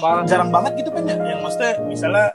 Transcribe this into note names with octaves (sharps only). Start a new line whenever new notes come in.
A#2 F3 G#3 B3 F4 F5
D#5
G#2 F3 G#3 D5
D#5
F5
D#5
A#1 A#2 G#3 D4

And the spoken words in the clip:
siapa. jarang banget gitu kan ya. Yang maksudnya misalnya